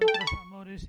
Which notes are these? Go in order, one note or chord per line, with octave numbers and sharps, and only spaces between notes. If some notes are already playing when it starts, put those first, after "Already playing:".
A4
G5
A5
B5
C#6